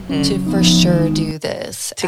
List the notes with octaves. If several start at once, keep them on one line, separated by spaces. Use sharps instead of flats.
C#3 F#3 C#4
F3 B3 D#4
D#3 G#3 D#4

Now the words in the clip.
to for sure do this Mm-hmm.